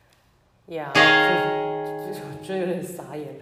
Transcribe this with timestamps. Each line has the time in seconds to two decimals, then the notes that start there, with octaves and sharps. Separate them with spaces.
0.95 D#3 G#4 C#5 D#5 F5